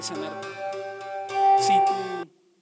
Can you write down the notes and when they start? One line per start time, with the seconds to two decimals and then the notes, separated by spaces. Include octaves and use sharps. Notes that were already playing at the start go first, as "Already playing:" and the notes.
Already playing: A2
0.15 G3
0.43 G3
0.72 G3
1.01 G3
1.29 A3 G4
1.58 B2
1.86 A3 G4